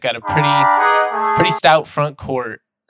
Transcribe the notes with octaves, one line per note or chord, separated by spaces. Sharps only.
D4 G4 F5 A#5 B5 D6
D#4 G#4 B4 D#5 F#5 D6
A3 G#4